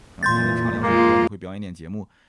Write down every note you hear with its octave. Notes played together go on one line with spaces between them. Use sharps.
F2 A#2 E3 C6 G6 A6
G#3 A#3 F4